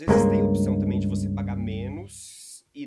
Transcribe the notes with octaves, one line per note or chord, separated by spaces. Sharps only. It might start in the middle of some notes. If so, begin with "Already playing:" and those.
C#2 G2 G#3 A#3